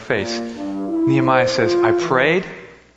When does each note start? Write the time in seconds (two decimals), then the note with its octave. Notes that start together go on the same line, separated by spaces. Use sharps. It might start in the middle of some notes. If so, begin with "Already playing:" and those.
0.11 A#2
0.56 G2
0.88 E4
1.22 C5
1.60 F4
1.98 E3